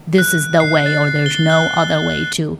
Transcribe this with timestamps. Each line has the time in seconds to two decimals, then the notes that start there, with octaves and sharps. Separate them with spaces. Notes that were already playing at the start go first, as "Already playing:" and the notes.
0.18 F#6
0.60 C7
0.86 A6
1.26 G7
1.50 F#6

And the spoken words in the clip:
this is the way, or there's no other way to